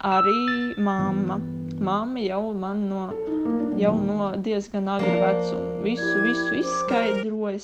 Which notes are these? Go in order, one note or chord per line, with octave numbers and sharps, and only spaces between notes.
E6
A6
G2 E3 G3 B3
A4
D#4
A#3
D4
B1
D#2
F3 A#3 D4 A#4 C5
E4 G4 D5 G#6
C#4 C5 D6
G3 A#4